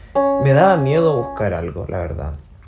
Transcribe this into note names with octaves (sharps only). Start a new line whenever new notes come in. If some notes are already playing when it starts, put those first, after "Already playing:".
C#4